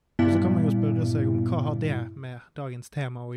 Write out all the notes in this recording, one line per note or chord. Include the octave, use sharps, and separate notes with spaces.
G2 A#2 G3 B3 E4